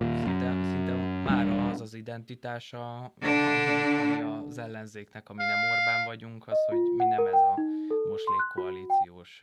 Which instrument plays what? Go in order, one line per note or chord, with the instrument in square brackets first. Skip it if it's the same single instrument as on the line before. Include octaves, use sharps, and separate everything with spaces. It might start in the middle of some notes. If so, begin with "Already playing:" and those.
[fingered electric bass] D#2 A#2
F#2
E1 G3 C#4 D4
[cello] D3 D4
[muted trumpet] F5
[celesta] D#5
F4
F#5
A#4
G5
D#4
A4
C6
F#6
F#4
G5